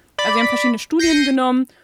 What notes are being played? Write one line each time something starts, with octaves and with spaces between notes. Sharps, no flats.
D5 B5
G6 A#6 C7 C#7 D#7